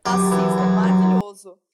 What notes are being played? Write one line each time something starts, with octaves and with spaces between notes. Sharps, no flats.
F#2 G4
E3
F#2
F#2